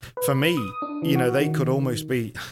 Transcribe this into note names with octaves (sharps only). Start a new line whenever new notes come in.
B4
D#6
D4
E3
F#4
D#3